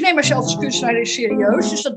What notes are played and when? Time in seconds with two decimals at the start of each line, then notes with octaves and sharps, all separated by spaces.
0.24 C3
0.35 D3
0.46 E3
0.58 G#3
0.74 F3
1.30 C4
1.40 B3
1.49 A3
1.58 G#3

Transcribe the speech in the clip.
neem mezelf als kunstenaar serieus. Dus dat